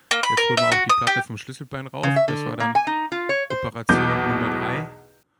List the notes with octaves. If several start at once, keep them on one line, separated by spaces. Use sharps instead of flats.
A#3
B5
A#4
E5
F#4
D#6
G4
C#3
E5
D3
A#3
G#5
D#4
F4
C#5
C5
B1 E2 B2 D6 G6